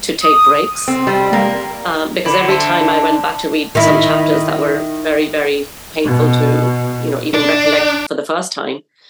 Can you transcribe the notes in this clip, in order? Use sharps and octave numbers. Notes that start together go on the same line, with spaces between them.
D#6
C4
G3
A#3
D3 B5 D6
D4 C5 E5
D#3 E4
B2
D4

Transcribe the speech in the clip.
to take breaks. Mm. Um, because every time I went back to read some chapters that were very, very painful to, you know, even recollect for the first time,